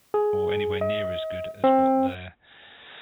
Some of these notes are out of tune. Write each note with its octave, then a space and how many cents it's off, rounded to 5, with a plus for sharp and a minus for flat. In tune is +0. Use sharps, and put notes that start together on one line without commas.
G#4 +15
D#5 +35
C4 +20